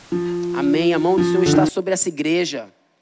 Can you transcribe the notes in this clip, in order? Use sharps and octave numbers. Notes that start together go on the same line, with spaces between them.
F3
F3
D3
D#3